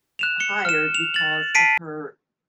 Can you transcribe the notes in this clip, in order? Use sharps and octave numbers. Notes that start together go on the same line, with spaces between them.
F#6 E7 F7
C#7 G7
F6 E7
F7
A6 F#7
A5 B6 C7 D7 D#7